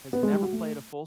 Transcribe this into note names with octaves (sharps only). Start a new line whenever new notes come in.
B3
G#3
G3
F#4
A3